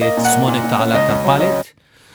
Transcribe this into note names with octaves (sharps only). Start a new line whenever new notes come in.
A#3 D#5
A#2
F#5
A#3
A#2
A#2
C#4
C#2 D#5
C#2
F#3
C#4 D#5